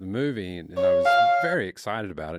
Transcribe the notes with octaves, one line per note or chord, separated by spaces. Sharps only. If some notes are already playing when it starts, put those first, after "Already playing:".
C#5
F5